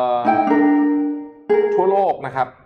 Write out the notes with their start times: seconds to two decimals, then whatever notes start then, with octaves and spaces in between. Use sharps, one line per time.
0.25 D#4 E4 G5
0.47 D4 A#4
1.49 G#4 A#4